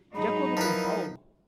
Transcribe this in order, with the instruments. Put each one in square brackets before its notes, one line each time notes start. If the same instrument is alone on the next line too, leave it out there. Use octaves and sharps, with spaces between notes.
[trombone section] G#2 G#3 [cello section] F#3 D#4 [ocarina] B5
[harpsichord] F3 B4 [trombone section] E4 A#4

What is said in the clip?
de acordo com Paulo,